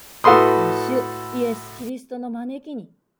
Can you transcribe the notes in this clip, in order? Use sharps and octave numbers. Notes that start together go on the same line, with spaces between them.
A2 F#4 A4 B4 C6 D#6